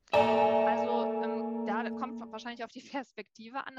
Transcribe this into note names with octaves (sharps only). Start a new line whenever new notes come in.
A#3 A4 D5 E5 G#5 A#5